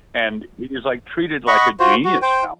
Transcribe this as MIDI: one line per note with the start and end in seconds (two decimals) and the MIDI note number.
1.47 1.68 75
1.47 1.68 78
1.47 1.68 83
1.47 1.68 85
1.80 1.95 65
1.80 1.95 66
1.80 1.95 72
2.05 2.18 66
2.22 2.44 72
2.22 2.44 79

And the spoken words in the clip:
and he's like treated like a genius now.